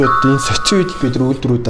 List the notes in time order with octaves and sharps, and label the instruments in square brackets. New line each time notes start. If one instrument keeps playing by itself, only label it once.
[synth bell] C#6 D#6 E6 F#6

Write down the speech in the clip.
бод энэ соци үед бид үйлдвэрүүд